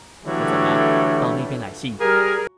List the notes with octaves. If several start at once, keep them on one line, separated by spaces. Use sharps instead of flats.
D3 E3 F#3 G3 A3
G3 G#4 A#4